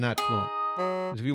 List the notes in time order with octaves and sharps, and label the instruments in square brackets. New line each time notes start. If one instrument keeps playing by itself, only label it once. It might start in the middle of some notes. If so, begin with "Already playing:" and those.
[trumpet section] D#4 D#5 [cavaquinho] G#4
[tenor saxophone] F#3